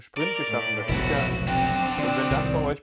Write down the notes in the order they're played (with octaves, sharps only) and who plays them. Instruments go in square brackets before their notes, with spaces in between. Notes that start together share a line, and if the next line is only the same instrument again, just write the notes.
[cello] A#4 [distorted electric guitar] D5
[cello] A2
[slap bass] F1 B1 [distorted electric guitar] E4 F#4
[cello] C4 [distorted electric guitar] D4 F#4 [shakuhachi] G5
[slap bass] D3 [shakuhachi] D5
[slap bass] C2 A2 D#3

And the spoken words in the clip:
Sprint geschaffen wird. Das ist ja, also wenn das bei euch